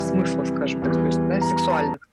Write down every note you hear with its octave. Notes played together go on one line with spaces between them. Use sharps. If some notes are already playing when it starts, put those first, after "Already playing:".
Already playing: F2 C3 E3 G3
E2 E3 G3
A#5
A5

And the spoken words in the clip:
смысла, скажем так, то есть да, сексуальных